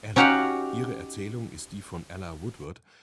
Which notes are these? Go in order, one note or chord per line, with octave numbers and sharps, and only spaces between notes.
C#4 D#4 F#4 G4 F5 F#5